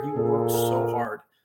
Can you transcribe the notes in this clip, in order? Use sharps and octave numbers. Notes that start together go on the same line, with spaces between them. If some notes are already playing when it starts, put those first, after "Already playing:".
Already playing: G#4 A4
A#2 A4
A#4